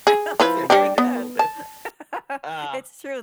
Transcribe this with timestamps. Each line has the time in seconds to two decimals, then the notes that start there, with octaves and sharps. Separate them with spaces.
0.07 G#4
0.40 F3 E4 B4
0.70 G3 D4 G4
0.98 B3
1.39 A5